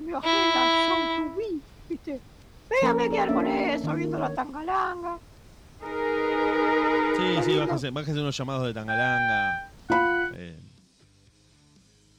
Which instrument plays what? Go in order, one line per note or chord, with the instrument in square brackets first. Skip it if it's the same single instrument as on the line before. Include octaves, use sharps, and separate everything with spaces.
[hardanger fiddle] E4
[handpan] F3 A#3 C#4 A#4
A4 D5
A#3 C#4 D4 E5
D#3
C#5
[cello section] D#4 G#4 A#4 B4
[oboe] G5
[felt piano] F4 B5 [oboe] F#5